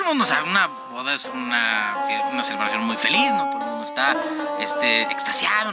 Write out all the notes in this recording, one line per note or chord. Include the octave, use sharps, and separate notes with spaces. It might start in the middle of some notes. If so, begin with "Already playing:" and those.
Already playing: A3
B3
F3 C4
C3
A#3 C4
C#4
C3 F4
C#4
F3 C#4
C#4
F3 C4
D4
F#3 C#4
F#3 D4
F#3 D#4
E4
D#4
D4
B3
D4
G3 C#4
C4
B2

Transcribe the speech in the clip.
el mundo sabe, una boda es una, una celebración muy feliz, ¿no? Todo el mundo está este, extasiado,